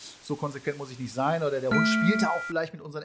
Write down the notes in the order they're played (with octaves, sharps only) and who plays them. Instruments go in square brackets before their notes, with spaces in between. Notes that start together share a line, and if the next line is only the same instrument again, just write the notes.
[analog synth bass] A3 [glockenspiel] F6 B6 D7